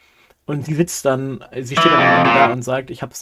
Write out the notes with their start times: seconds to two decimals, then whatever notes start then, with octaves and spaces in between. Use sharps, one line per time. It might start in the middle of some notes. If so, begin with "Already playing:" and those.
1.77 E3
1.98 F2
2.25 A#2